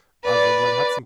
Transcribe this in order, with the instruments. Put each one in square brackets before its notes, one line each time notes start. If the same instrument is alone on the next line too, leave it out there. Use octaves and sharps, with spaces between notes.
[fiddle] B4 D5